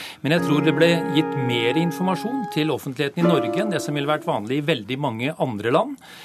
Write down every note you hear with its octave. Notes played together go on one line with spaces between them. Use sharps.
C#3 F3 C#4 G#4 A#4
D4 E4 F4 D5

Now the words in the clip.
Men jeg tror det ble gitt mer informasjon til offentligheten i Norge enn det som ville vært vanlig i veldig mange andre land.